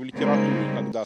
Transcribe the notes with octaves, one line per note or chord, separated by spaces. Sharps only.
C#3 G3 G#3 A#3 C4 D#4